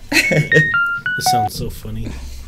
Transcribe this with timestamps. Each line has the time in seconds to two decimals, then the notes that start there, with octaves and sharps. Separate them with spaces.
0.24 C#7
0.52 A#6
0.74 F6
1.06 F#6
1.26 F#5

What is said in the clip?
This sounds so funny.